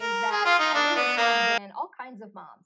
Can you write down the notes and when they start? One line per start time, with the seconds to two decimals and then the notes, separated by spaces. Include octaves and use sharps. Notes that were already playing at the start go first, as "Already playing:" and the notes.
Already playing: A#4
0.31 G#4
0.46 F4
0.59 D#4
0.74 D4
0.96 B3
1.18 A#3